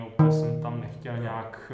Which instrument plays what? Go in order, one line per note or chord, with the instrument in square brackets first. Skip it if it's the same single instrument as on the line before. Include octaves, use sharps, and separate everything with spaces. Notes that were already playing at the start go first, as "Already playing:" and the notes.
[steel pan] D#3